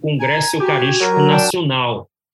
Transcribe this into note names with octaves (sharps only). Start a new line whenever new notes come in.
G#5 A#5
F#4 G4
F#3 A#4
D4 G5 A5